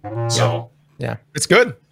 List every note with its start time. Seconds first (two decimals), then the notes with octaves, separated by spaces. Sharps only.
0.04 G#2
0.09 A2
0.14 A#2